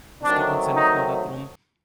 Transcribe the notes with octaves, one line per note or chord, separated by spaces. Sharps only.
D#3 F#3 A3 C4 D4
D#4